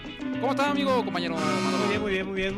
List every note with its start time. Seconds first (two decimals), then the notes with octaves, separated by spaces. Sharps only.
0.21 C4 D4
0.67 G3
1.37 F#3 D#4
1.91 F#2